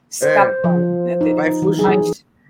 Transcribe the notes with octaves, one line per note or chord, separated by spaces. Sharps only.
C5
F3
D#4
E3
G#4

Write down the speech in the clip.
escapando, é, né, Tereza? Vai fugir. Mas,